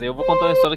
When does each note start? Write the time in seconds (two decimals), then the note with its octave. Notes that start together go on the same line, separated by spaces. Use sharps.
0.21 C5